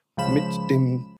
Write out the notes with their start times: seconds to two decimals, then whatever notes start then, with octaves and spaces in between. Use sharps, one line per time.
0.17 C#2 F3 B5 E7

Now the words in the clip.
mit dem,